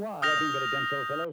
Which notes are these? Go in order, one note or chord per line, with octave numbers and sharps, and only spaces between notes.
D#6 F6 G6 A#6 F7